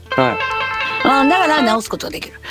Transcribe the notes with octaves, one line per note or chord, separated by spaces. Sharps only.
C5
A4
C5
A4
C5
A4
C5
A4
C5
A4
F4